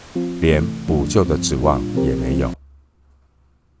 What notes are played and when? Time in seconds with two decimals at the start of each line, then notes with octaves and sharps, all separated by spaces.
0.15 F3 C4 F4
0.52 C3 E3 A3
0.87 F2 D3 F3 A3 D4
1.23 G2 F3 C4
1.59 A#2 G3 D4 F4
1.94 C3 F3 C4 G4 A#4
2.30 F3 C4